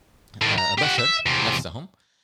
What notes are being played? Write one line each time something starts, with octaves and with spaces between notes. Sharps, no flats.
A2 D#3
A#5
G4 F#5
E5
E2 C3